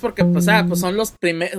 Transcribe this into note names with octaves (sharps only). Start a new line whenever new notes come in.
F3